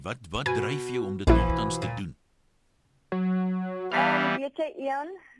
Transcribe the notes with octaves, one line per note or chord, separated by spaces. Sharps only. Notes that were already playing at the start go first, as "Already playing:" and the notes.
B2 G#5
A#1 B2 E3 F3 E4
A#2
F#3
E3 G3 B3 F5